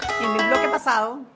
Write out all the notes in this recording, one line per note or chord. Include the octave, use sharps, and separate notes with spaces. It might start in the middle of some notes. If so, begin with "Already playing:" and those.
F#5
G#4 E5
C#5
E4
G#4